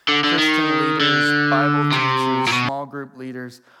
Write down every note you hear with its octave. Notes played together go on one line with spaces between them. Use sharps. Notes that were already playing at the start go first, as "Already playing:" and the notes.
D3
D3
D#3
D3
C3
A#2
B2